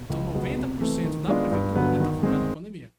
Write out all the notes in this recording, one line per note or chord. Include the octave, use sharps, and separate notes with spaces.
C#2
B2 G#3 B3
C3
E3 A3 C4
D#3
G#3 B3 D4 F4
G2
D3 F#3 B3
D#3
G#3 C4